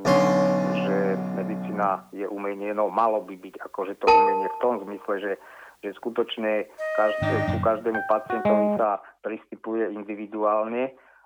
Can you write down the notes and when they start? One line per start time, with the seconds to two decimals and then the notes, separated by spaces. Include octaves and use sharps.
0.05 B1 D3 C#4 C6
4.07 A#4 A5
6.78 D#5
7.22 G#2 D#3 D4 D#4 G5
7.47 F#2 A#2 D3
7.95 G5
8.30 F#4
8.45 G#3